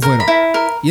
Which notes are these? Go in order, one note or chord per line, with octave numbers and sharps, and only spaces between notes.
A#4
B5
E4
A#4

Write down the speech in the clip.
fuera. Y